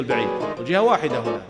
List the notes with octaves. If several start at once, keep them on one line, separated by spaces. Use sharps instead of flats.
F#3 G3 A#3 D4 G#4 B4
D#3 G#3 A3 D4 D#4 F4
F3
C#3 A3 B4 D5
F3 A3 C#4 A#4 C#5 D5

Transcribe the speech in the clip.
البعيد وجهة واحدة هنا